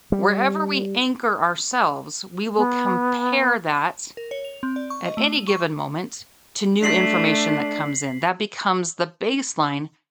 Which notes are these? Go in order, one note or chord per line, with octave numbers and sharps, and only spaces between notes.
G3
B3
A#4
C#5
F7
C4
D5
C#6
D#5
A3
D#7
C#6
A3 D4 B6 C7 F#7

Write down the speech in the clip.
Wherever we anchor ourselves, we will compare that at any given moment to new information that comes in. That becomes the baseline